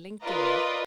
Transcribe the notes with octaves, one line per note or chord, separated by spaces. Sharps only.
F4 A#4 B4 D5 D#5